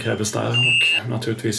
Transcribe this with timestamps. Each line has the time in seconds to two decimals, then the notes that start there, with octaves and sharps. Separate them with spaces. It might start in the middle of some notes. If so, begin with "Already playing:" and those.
Already playing: G7
0.54 F7
0.63 E7
0.72 F7